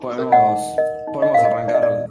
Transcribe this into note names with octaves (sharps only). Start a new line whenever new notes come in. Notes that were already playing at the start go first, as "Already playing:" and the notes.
Already playing: D#4
A#4
D#5 F#5
D#4
A#4 D#5
D#4
D#5
A#4 F5
D#5
D#4 D5
D#5
D5